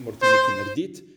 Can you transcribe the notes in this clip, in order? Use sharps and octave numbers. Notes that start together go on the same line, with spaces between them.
C5